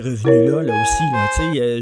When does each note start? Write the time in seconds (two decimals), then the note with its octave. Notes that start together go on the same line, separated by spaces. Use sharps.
0.25 E4 A#4 C#5
0.70 G#5
1.14 C5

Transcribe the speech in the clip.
revenus-là là, aussi. Là. Euh,